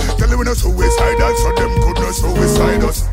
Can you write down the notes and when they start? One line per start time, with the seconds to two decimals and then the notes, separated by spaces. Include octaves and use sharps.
0.30 A1
0.82 G#1 A#4
2.35 A#2 D3 G#3